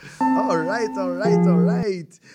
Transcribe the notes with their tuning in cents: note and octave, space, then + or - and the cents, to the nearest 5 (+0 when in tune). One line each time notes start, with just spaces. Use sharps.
C4 +0 A5 +30
F3 +0 G#4 -25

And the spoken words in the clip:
All right, all right, all right.